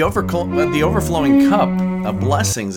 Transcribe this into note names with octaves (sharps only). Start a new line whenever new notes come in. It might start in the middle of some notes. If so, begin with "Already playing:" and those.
F#2
F4
D#2
C#4
F#3
G2